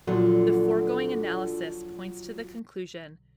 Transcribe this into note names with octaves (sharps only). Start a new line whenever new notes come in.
A#2 D3 F3 F#3 F4